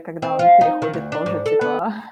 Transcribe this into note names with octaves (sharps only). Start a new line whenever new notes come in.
C4
F4
D#4
D#3
D2
D4
G#2
A4
B3